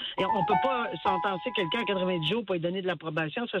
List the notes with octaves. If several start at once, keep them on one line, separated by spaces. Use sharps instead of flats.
B5
A5
G#5
F#5 A5
G#5 B5